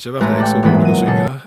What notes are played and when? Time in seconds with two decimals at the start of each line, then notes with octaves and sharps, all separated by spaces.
0.20 A1 G#3 A3 B4 A#5
0.38 A4 D5 G5
0.63 D#1 G#2 E3 A#3 B3 B5
0.81 F#3 D#7
1.06 A#2 C#3 D#4 G#4 A4